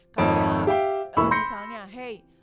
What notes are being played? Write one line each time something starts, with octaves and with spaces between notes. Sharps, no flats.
G#1 F2 D#4 C#5 A5 D7
G4 E5 F5 G5
E1 E3 A#3 B5 C#6 E6
B5 C6 G6 A#6 C#7